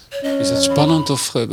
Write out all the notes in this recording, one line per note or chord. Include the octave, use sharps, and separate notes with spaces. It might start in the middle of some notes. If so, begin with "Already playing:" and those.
C#5
C#4 D#5
B5
A#5
B5